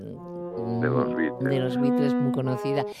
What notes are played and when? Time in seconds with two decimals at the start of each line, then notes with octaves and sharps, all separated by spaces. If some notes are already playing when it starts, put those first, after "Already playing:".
0.12 F3
0.50 F#2
0.87 B2
1.34 F#3
1.68 B3
2.43 G#3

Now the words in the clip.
de los Beatles. De los Beatles, muy conocida.